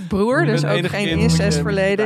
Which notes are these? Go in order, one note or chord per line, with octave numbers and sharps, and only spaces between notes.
D3
E2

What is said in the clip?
broer, Je dus ook geen je- incestverleden.